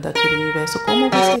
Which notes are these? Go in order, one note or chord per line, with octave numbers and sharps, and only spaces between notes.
A#4
G#4
F#3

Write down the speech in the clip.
daquele universo, como você